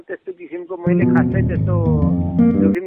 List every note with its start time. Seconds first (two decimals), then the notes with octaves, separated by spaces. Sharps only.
0.86 F3
1.02 B2
1.17 F2
1.31 D#1
1.55 G#1
1.85 D#2
2.02 F2
2.39 A#3
2.54 G2